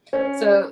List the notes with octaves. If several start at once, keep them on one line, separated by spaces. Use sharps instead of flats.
C#4